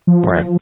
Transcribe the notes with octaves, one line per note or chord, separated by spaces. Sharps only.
F3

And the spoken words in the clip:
Right.